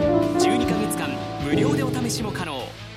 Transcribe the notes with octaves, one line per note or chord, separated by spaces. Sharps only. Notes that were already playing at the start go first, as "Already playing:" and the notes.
Already playing: A2 E3 G3 D4
F4
E4
F4
F#4
A2 E3 G3
F2 C3 D#3 G#3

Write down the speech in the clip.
12ヶ月間 無料でお試しも可能。